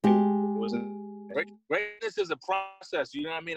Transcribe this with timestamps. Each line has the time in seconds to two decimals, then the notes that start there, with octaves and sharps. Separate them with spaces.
0.04 G#3 G4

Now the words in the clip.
it, was- it was Great- Greatness is a process, you know what I mean?